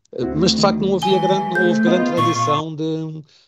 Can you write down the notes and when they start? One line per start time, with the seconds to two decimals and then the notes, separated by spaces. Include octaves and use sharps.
0.23 D2 C4 E4 F#4
0.59 D#3
1.02 E3 G#3 G#5 G7
1.55 A3 G#4 C5 G6
1.87 B3 F4 D#5
2.18 A#2 C#6